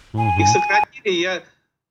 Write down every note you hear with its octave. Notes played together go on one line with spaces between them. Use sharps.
G#5